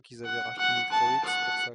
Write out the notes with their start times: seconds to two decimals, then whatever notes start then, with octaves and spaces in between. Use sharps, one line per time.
0.25 F#5
0.58 F#5
0.92 A5
1.25 F#5